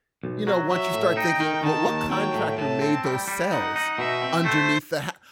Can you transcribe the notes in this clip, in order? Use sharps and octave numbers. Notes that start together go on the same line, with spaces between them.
B1
F#3
F#3 E5
A2
D#4 G5
D#3
D#3 A5
D#2
F#3 G5
A2
A2 A5
C4
G3 G5
G3
D#4 F#5
D#4
B2 E5
C4
A3 C5